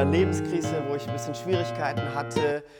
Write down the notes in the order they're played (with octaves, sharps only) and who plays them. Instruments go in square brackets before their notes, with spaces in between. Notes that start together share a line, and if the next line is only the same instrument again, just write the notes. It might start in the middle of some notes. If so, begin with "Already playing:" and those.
Already playing: [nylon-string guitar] F#2 G#4
D#3
A#2
A#2
A#2
A#2
A#4